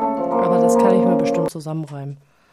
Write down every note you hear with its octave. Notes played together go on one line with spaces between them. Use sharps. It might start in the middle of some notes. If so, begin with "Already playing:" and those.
Already playing: C#3 A3 A4
F3
A#3 A#4
F3
C#3 A#3 A#4
C#3
F3